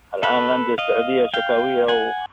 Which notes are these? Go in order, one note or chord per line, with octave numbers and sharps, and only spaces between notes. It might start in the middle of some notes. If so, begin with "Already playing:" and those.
A4 B4
D#5 F5
F5 G5
F#5 G#5